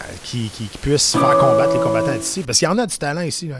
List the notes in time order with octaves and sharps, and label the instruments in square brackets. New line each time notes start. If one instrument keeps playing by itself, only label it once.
[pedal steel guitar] E3 C#4 C#5 D6 D#6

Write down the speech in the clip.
qui, qui- qui puisse faire combattre les combattants d'ici. Parce qu'il y en a du talent ici, là.